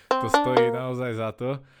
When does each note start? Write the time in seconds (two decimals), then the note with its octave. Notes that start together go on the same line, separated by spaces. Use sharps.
0.11 C4
0.34 D4
0.57 A#3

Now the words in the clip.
to stojí naozaj za to.